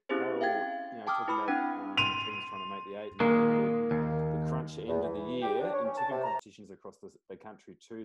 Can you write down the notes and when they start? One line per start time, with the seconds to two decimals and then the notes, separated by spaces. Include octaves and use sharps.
0.09 C4 C#4 E4 G4 G#4 C5
0.41 E5 F5 G5 G#6 A6
1.07 G5 A5 D6 D#6 F6
1.28 E4 B4 B5 D#6 F6
1.48 C4 D4 F#5 G5
1.97 C6 D#7 F7
3.20 A#2 D#3 G#3 A#3
3.91 D#2
4.88 E2
5.02 E3
5.42 G4
5.60 D4
5.72 C#5
5.84 C#4
5.97 A5
6.11 C3
6.23 A#5